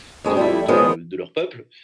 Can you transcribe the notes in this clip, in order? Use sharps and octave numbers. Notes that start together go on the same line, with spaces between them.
F2 G#3 C4
G3 A3 E4
D#3 F3 G#3 B3 C#4